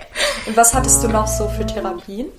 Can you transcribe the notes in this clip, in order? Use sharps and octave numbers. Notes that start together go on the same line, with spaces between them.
A#1 C#3
E5
A3
F4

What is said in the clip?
Und was hattest du noch so für Therapien?